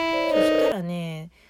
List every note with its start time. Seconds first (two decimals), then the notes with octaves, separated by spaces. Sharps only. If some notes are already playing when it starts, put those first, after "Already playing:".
Already playing: E4
0.13 C5 D5
0.24 C#5 D#5
0.33 D#4 A4 B4
0.49 A#4 C5